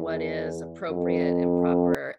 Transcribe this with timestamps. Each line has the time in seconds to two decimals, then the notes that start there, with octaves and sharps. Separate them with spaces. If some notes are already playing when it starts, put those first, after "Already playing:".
Already playing: E2
0.91 F2